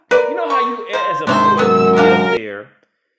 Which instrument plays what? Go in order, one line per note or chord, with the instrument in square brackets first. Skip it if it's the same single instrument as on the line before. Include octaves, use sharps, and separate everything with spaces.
[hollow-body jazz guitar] A#4 D5 [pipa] B4
[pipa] C#6
F3 C5
[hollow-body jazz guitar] G#2 C3 D#3 [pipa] D4 C#5 E5 [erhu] C5
[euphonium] F#2 [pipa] B3 [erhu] E6
[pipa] G#3 D4 F5 [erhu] A#4